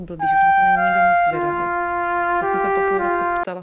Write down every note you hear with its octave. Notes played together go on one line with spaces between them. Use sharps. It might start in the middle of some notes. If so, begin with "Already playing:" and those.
G5
F5
F4
G4
F4